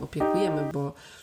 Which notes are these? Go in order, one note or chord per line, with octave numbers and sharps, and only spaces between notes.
D#4 G4